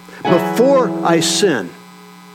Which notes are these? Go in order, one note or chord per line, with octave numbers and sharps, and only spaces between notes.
E3 F#3 E4 G#4 F#5 G#5